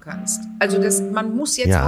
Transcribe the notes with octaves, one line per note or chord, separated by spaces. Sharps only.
F#3 A3
F#3 G3 G4 D5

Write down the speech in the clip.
kannst. Also das, man muss jetzt Ja.